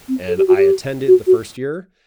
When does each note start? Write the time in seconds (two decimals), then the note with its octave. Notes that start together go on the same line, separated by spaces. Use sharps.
0.08 C4
0.28 A4
0.37 G4
0.48 F#4
0.57 G4
1.07 F#4
1.27 F#4